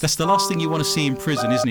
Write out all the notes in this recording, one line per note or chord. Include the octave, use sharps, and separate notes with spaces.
G3
D#5 F#5 G5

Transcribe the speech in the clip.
That's the last thing you want to see in prison, isn't